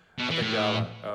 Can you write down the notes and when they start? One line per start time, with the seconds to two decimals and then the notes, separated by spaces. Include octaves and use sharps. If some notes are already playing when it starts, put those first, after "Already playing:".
0.19 B2
0.30 E3
0.42 A2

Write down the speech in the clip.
a tak dále.